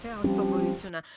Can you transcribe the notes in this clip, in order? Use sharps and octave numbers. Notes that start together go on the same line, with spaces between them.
F3 G3 C4 C#4 G4